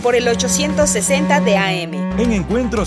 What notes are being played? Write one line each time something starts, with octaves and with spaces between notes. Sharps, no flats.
F#3
F#3
E3
F#3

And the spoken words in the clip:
por el 860 de AM. En Encuentro